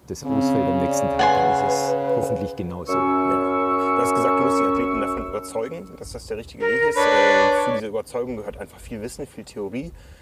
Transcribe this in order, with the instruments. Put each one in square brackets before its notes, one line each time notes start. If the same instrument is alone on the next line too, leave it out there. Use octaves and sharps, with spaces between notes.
[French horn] C#3 [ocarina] C4
[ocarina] D5
[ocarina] B4 [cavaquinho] F#5 G#5 C6
[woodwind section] F#2 C#4 C#6 E6
[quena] A#4
[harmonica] D4 B4 [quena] C#5